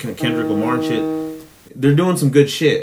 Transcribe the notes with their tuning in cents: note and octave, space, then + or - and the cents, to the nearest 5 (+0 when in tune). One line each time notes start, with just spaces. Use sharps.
D#3 +30